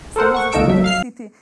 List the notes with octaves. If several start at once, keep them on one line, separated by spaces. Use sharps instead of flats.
A4 A#4 C5 F#5
F#5 C#6
C#2 A#3 D#4 A4 E6 D7
F#3 E5
F5 F6 C7